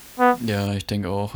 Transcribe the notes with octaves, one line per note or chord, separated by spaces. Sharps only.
B3